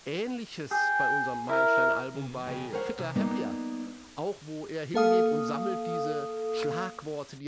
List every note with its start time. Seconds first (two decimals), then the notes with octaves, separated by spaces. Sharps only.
0.71 G#4 G5
1.49 E4 A#4
2.46 F2 C#3 G4 G#4
2.72 G#4 A#4 C5 C#5 F5 F#5
2.99 C3
3.15 G3 A#3 B3 D#4
4.94 A#3 A4 F5 D#6